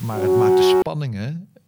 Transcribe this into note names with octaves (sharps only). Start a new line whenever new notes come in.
F#3 C#4 F#4